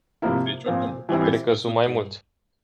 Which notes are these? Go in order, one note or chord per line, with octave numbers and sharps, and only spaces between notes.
C3 F3 A#3 E4
A#2 F3 C4
E3 G3 C4 E4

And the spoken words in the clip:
Deci oricum, am mai Cred că sunt mai mulți.